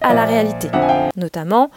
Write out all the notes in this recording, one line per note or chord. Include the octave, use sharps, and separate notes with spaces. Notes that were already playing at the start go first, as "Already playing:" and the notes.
D#5
A#2 F3 D5 E5
F2 D3 F3 E5 F#5
G#5
F5 G5